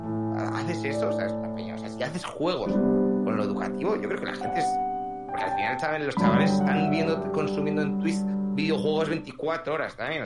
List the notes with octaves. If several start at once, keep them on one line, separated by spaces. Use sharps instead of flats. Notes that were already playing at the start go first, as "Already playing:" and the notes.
Already playing: A2 E3 A3
D5
C3 G3 B3 D4
F#5
G5
A5
G5
G2 D3 F#3 B5
G5
F#5
E5
G4